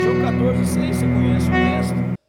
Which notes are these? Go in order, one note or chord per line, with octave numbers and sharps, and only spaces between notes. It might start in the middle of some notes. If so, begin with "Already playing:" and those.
Already playing: E2 B2 F#3 F#4
F#4